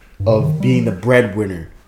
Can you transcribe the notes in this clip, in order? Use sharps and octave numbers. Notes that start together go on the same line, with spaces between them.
G2
C3
D#3
G3
F3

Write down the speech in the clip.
of being the breadwinner,